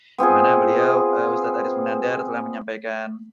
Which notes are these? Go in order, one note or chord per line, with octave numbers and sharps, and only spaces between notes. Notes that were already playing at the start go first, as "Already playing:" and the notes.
B3 C4 F4 G#4